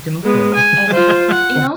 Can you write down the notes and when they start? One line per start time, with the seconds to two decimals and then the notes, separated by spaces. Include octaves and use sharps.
0.23 G#3 B3
0.55 G#5
0.93 F4 C5
1.32 F#5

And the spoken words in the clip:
que não foi. É. E não